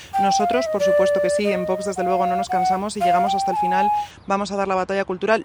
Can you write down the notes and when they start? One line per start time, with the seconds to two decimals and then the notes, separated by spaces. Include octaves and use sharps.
0.14 G5
0.40 F5
0.53 E5
0.66 D#5
0.79 D5
1.44 D#5
1.96 F#5
2.00 F5
2.49 F#5
3.01 F5
3.27 G5
3.53 A5
3.56 G#5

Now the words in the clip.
Nosotros, por supuesto que sí, en Vox desde luego no nos cansamos y llegamos hasta el final, vamos a dar la batalla cultural.